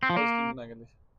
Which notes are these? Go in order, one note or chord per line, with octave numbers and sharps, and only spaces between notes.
C4
F3
A#3